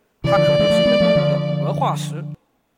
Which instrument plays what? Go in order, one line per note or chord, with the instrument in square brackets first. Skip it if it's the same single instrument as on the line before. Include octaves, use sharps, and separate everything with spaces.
[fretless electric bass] C3 E3 [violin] D5
[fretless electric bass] D3 F3
D3 F3
E3 G#3
F3 A3
G#3 B3
F3 A3
D3 F3